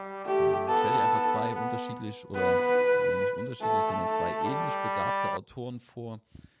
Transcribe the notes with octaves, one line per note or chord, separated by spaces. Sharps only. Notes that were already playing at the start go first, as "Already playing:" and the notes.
Already playing: G3
A3 G4
B3 A4
B3
B3 B4
A3 A4
A4
G3